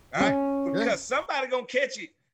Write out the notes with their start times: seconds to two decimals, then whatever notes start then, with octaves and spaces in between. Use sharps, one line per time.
0.21 C#4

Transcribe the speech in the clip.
All right, Yeah. because somebody gonna catch it